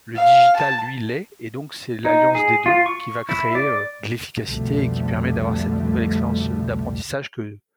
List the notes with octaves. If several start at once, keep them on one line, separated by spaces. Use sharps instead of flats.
F5
A5
D#4
G#4
F4
C#6
E4
D5
C2 F2 B2 D3 G3 A3